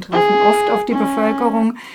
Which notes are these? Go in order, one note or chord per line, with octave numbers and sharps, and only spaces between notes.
G#4
C#4